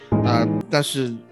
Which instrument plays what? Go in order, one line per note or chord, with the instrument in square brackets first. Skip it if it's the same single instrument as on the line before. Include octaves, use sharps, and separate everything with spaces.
[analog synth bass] A2 [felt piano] E3 G#3 D#4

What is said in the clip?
啊、但是